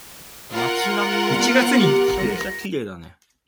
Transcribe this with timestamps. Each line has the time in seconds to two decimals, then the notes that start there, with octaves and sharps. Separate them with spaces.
0.52 F4 A#4 F#5
1.38 B3
1.80 G4
2.19 A#6